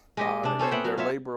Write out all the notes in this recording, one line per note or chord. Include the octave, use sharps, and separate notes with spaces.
G#3 G4 D#5
C3 D4
C#4 A4 C5 C#5
B3 E5 F#5 G5
F#3
F4 C#5 E5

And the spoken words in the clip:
uh, in their labor